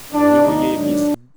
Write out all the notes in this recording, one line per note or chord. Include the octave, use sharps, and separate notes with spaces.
G2 E3 D4
D2 D3 F3 D#4
G#2 D#3 F#3 D4